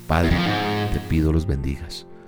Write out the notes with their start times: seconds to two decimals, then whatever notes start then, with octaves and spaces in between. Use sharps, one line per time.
0.23 E2
0.31 F2
0.38 F3
0.46 G#2